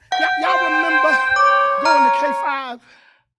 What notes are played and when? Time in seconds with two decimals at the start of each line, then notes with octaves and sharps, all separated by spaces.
0.12 F#5 G5
0.44 C5
1.36 C#5 D6
1.85 A#5 F6